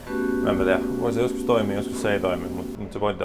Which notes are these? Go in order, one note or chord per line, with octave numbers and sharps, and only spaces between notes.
A3 B3 C#4 F#4 G4 B4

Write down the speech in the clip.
mä en tiedä, voi se joskus toimia, joskus se ei toimi, mutta, mutta se pointti